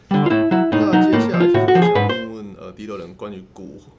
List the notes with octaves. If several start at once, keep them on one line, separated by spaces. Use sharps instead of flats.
D3 G3
F4
A2 E4
F#3 E4
A2 D#4
F#3 D#4
A2 A#3
F3
F4
A2 F#4
F#4
F3
G#4
G#2 B4
C5